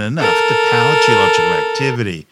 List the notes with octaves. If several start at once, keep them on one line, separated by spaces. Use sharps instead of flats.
A4 A#4